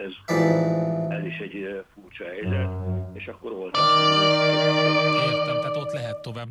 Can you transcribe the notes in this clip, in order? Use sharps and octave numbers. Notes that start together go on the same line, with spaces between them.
A1 G#2 E3 F3 D5 E5
F#2
D#3 D5